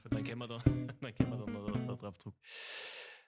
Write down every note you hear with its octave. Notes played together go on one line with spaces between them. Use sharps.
B2 C#4
B2 D4
B2 C4
A#3
G#3
B2 A3